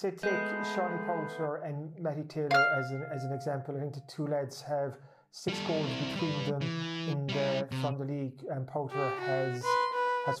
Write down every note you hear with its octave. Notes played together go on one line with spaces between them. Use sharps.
G#3 A3 B3 B4 G6 C7
F5 F6
G3 A4
C4 E4
G3 B4
E3
G3 E4
C3
G4
F#4
B4 C6
B4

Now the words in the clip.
say take Shawnee Powter and Matty Taylor as an as an example. I think the two lads have six goals between them in the from the league, and Powter has has